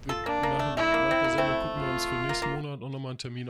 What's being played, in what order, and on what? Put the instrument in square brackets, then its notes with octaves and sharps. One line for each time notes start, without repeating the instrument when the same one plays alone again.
[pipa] F4 A4
[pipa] A#3 [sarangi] D4
[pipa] A#3
A3
[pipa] A3 [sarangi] E4
[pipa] A#3
C4
A#3
A3 C4
[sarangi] F4
[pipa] A#3
A#3